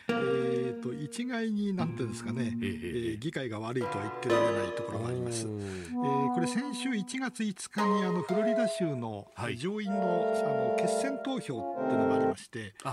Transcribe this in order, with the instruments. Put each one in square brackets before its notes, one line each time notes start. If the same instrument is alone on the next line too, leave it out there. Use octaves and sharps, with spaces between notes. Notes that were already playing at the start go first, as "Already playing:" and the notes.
[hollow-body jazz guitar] A#3
[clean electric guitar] A#2
[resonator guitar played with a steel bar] B2 D3 F4 [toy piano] B4
[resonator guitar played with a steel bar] E3 C#4 [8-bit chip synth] F4 D#6 [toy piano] A#4 [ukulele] D5
[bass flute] B3
[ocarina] G#4 [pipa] D#5 A#5 C6
[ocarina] E5 [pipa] F5
[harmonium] G3 A3 A#4 F5
C#4 F4
C3 D#3 A3 C4 A#4 C5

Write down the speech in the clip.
えっ、ー、と、一概に、なんていうんですかね、えー、えー、議会が悪いとは言ってられないところがあります。えー、これ、先週1月5日に、あの、フロリダ州の上院の、はい、あの、決選投票っていうのがありまして、